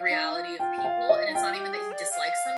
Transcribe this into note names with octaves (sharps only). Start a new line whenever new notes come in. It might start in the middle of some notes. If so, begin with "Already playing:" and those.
Already playing: F5
D#4
F4
F4 G5
G5
F5
D#5
D#4
F4 G5
G4
G#4
D5
F5